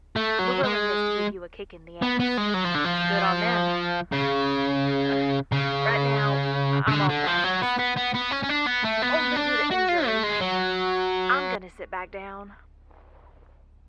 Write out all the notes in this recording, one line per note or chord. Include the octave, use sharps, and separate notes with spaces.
A3
F#3
G#3
B3
B3
G#3
F#3
F3
D3
F3
C#3
C#3
C#3
D3
D3
F3
F#3
B3
B3
B3
B3
C#4
C#4
D4
B3
A3
B3
D4
F#4
F4
A3
G#3
F#3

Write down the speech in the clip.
The willingness to give you a kick in the ass. Good on them. Uh, right now, I'm off that list. Only due to injury. I'm gonna sit back down.